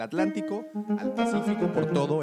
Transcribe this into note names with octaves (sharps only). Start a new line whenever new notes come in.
D#4
G#3
G#3
C4
A#3
G#3
G#3
F3
D#3
F3